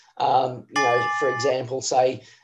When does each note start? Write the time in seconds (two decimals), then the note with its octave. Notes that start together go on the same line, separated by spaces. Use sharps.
0.76 G#5 D6 A6 C7 F#7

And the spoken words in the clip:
um, you know, for example, say